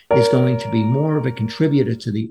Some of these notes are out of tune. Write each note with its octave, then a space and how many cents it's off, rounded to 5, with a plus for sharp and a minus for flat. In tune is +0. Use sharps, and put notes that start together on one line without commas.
A#4 +0 C#5 +45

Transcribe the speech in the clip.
is going to be more of a contributor to the